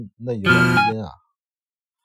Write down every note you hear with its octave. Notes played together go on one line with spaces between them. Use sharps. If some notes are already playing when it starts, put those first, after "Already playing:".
B2 F3 F6
G#5